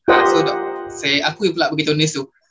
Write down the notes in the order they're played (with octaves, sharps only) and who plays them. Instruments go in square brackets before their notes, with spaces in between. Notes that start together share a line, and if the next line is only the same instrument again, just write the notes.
[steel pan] F4 G4 A#4 C5 D#5 F#5